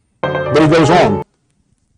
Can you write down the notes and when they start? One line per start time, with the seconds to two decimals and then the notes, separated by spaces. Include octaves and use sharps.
0.23 F#2 D3 F#3 C5
0.35 C5
0.46 D5
0.57 D#5
0.84 G#4
0.91 G2 D3 F#3 A4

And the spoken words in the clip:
But he goes on.